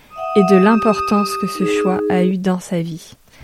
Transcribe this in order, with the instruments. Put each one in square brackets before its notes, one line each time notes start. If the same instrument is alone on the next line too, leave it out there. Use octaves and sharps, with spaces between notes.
[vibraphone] E5 F#5 G5 [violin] D#6 E7
[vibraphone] G4
D#4 G#4